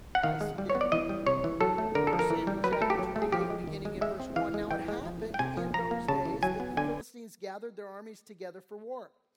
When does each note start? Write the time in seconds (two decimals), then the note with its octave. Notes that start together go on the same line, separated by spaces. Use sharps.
0.15 F#5
0.23 D#3 F5
0.41 G#3
0.58 G3
0.70 C#5
0.75 B3
0.81 D5
0.92 E3 D#5
1.09 G3
1.27 C3 C#5
1.44 E3
1.60 F#3 A4
1.78 A3
1.95 D3 A#4
2.07 A4
2.13 F3
2.19 A#4
2.30 E3
2.47 G3
2.64 F#3 B4
2.73 A#4
2.82 A3 A4
2.90 G4
2.99 F#3
3.16 A3
3.22 G#4
3.32 F3 G4
3.50 G#3
3.67 D#3
3.85 G#3
4.01 G#3 E5
4.20 C4
4.36 E3 F5
4.54 G#3
4.71 E3 G5
4.88 G#3
5.05 F3
5.22 A3
5.34 G5
5.39 C3 G#5
5.57 F3
5.74 F3 A#5
5.91 A#3
6.08 C#3 A5
6.25 E3
6.43 F#3 G#5
6.60 B3
6.77 D3 G#5